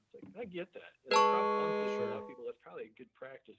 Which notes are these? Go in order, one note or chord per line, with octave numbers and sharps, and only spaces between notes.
G#3 B4 A5 C#6